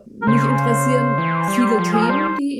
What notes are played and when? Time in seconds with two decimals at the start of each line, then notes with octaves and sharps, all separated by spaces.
0.22 A#4
0.27 C#3 C5
1.18 E3
1.48 G3
1.79 F3
1.93 G#4
2.01 A#4
2.09 G3 C5